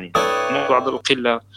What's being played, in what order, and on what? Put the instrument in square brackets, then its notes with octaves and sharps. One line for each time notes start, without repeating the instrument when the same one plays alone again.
[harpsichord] A3 D4 E4 [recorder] B4 [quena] C#5 [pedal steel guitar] D5 G5 D#6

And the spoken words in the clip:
يعني. هناك بعض القلة